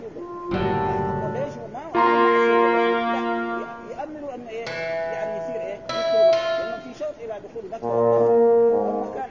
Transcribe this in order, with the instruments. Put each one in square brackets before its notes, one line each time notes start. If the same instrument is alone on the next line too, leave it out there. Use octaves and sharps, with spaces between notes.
[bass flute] F4
[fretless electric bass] F#1 F#3 A#3 [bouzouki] A2 D3 [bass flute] G3
[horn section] A#3 [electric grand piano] F4 A#5 C6
[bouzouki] E3
E4
F4
[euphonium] A#2
A#3
G#2